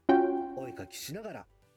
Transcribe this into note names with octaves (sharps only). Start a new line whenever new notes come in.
C#4 F4 F#4 G5